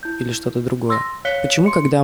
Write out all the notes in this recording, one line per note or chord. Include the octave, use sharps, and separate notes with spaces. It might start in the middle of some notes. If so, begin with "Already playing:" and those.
E4 G6
C6 E6 A6 A#6
C#5 F5 F#6 B6 C#7 G7
C6 C#7